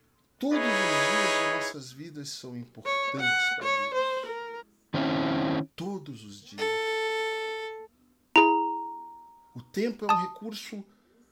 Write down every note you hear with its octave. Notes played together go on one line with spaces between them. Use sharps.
D#4 E4 G#4 B4 C#5 D#5
C#5
F#5
C#5
C5
A#4
D#3 C4 C#4 E4
A4
E4 G#4 A#5
A5 D#6